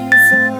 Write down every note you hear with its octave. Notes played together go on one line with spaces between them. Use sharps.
A6